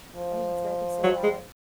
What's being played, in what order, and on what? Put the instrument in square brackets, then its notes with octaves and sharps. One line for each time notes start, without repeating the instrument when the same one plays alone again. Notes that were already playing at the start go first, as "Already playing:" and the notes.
[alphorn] F3
[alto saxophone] F#3
G#3